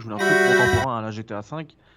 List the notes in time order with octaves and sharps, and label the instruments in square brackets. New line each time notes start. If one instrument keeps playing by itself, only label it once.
[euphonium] G3 [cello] F#4 [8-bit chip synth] E5 B5 A#6 [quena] G6